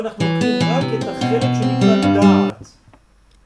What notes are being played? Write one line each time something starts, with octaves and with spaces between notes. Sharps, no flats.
E3
B3
E3
C3
C4
B2
B2
C4
G3
G2
G3